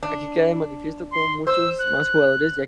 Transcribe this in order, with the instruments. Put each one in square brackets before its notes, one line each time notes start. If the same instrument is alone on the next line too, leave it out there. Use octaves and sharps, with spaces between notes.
[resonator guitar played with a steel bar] D4
[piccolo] C6
[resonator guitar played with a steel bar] C5 [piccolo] E6
[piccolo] F#6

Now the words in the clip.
aquí queda de manifiesto como muchos más jugadores ya